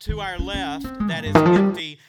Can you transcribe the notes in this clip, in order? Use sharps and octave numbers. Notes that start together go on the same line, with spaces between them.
D#3
C#4
C#4
C4
G#3
A#2
G2
D#3
F3
G3